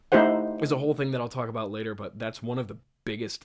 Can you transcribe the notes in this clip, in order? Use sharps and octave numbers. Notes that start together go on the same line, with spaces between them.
A3 D#4 E4 G4 C5 F#5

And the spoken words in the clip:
is a whole thing that i'll talk about later but that's one of the biggest